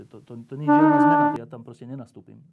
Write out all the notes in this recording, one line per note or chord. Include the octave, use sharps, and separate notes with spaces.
D4
D#4
D4